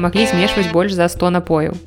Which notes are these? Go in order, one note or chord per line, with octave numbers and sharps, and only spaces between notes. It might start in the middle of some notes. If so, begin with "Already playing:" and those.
A3 C4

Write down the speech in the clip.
маглі змешваць больш за 100 напояў.